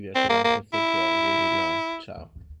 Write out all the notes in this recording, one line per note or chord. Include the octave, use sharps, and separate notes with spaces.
C4
A#3
A#3
E4